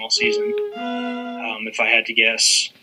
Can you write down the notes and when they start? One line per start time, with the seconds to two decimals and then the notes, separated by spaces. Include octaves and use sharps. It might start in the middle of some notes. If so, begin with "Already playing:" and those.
0.17 G#4
0.75 B3 F5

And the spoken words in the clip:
all season, um, if I had to guess.